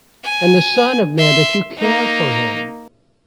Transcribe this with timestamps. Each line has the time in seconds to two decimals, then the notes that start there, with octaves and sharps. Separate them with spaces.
0.24 G#5
1.17 E5 C6
1.77 A#3 D#4